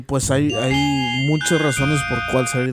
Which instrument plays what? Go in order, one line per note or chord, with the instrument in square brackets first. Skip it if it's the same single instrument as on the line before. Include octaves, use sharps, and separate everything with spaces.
[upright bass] A1 F#2
[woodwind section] A#3 [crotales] F7
[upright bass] D#2 [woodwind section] G#5 [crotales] C7 G7
[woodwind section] E4 G#5 [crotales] F#6 G6
[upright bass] A#1 F2 [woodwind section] F5 D#6 [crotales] D7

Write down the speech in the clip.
pues hay, hay muchas razones por cuál salir